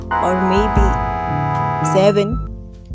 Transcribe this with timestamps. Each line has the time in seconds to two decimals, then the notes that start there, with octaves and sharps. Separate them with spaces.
0.11 B3 E4 G#4 A#5 C6 F#6
1.27 A2 D3
1.82 D#3 E6